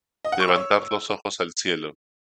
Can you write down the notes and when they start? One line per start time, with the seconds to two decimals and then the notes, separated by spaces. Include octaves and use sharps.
0.25 D#5
0.32 F#5
0.40 C#6
0.48 E6
0.56 C#5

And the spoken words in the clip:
levantar los ojos al cielo,